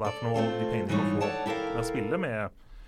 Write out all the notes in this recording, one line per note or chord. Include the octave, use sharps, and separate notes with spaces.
A4 D5
A3 C4 F4 A4
G#2 E3 G3 D4 D#4 C#5
A4 C#5 D5 F#5 A5
E4 G4 A4 A#4 F5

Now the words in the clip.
det er for noe, de pengene du kan få med å spille, med